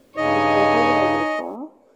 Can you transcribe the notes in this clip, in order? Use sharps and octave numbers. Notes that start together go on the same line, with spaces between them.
G2 C#3 D#4 C#5 D#5 G#5